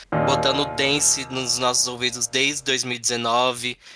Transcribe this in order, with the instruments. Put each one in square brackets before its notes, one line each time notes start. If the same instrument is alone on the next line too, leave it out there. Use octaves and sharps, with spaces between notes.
[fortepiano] D#2 A#2